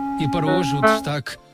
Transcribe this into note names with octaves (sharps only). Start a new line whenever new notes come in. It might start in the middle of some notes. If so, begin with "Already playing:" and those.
Already playing: C#4
F#3
A3